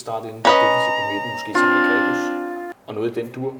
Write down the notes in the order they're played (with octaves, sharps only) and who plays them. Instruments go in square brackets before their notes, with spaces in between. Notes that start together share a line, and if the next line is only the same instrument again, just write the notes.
[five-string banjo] C#4 B4 D#5 [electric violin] A#5
[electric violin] C4 D4 [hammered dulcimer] F4